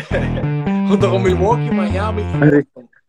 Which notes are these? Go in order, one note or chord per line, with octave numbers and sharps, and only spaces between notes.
E1
D3
G3
A#2
E2
D3
G#3
F2
D3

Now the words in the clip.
junto con Milwaukee, Miami y Pero- Boston.